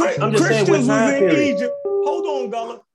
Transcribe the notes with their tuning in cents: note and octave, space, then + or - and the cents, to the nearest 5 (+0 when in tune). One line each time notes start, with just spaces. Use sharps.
D3 -35
C#5 +40
G4 +25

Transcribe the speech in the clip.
I'm just saying Christians what was in period. Egypt. Hold on, Gullah.